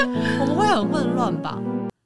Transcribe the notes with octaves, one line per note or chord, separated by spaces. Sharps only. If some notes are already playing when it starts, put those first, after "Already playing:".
Already playing: B3
A2 E3 A3
A#2 F3 G#3 C#4
C4
C#4
D4
C#4
A#2 G3
B3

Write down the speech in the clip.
我们会很混乱吧？